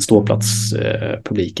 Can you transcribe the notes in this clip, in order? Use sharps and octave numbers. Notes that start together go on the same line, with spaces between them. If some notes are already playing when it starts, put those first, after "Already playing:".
A2 G3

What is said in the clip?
ståplatspublik